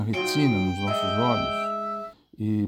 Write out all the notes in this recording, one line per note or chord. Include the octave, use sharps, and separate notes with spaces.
D#3 F3 F#3 G5
G#3 D4 E5